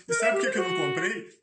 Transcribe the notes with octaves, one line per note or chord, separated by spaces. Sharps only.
A#4
E5
G4
C5
F#4